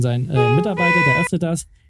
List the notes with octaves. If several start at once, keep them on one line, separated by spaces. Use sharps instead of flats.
G#4
B4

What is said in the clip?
seinen äh, Mitarbeiter, der öffnet das,